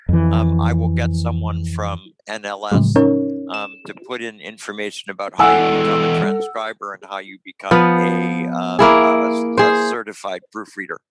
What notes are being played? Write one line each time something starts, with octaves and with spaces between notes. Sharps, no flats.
F2 E3
A2 C#3 F3 F#3 G#3
C#4 D#4 A#4 C#5
E7
E3 G#3 A4 F#5 G#5 E6
F3 B3
A#3 E4 G#4
G#4 C5